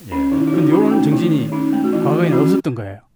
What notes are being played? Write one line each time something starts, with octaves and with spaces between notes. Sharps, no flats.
C#4
D#3 D#4
E4
D#4
D#3 F#4
E4
C#4
D#4
A3
D#3 E4
D#3
C#4 D#4
A3
F#4
E3 E4
E3
E4
C#4 F#4